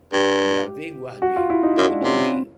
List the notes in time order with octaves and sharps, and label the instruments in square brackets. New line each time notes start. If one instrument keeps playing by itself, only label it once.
[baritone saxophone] G2 [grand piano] G4
[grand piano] F#4
F4
E4
D#4
[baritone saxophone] F#2 [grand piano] D#4
[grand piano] D4
C#4
[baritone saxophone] C3 [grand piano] D4
[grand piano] C4